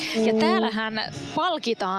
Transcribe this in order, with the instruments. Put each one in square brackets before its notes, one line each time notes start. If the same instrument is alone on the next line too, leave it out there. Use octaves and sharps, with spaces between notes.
[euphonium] A3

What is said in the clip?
Ja täällähän palkitaan